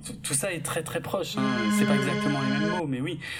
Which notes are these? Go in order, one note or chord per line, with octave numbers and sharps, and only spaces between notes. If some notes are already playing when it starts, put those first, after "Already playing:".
G#3 C6 F#6 G#6 C7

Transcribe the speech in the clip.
tout ça est très très proche. Hein. C'est pas mm. exactement les mêmes mots, mais oui,